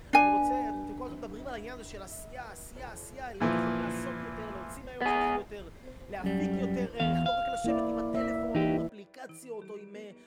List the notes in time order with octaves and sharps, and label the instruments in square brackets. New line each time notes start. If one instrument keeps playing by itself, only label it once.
[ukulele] D4 G#5
[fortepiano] A#2 E3 F3
[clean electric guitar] B3 G#4
F#2 G3
E2 F5
F5
[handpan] A#3 E4 D5
A#3 E5
[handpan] E3 [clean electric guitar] D#4 G4